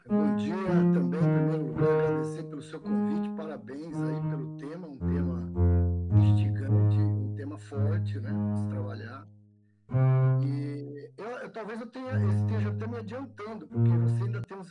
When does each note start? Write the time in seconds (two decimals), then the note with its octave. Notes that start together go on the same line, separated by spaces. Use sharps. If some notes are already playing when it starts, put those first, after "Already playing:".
0.11 G#3
0.66 F3
1.20 D#3
1.75 D#3
2.84 G#3
3.92 D#3
5.02 F2
5.55 F2
6.10 G#2
6.65 G#2
7.74 G#2
8.28 G#2
9.92 C3
12.10 G#2
13.72 A#2